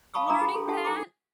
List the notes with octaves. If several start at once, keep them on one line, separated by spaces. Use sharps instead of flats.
F5 A5 B5 C#6 D#6 E6
D4 A#5 B5 D6 D#6
G#4 A#5 B5
G#4 A4 C6
D4 G4 A4 E5 F#5 A5
D#4 A4 G5 A#5 D6